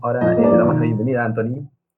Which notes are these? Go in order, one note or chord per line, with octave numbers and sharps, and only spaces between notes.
F2 D#5
A#3
D5
F2
D#3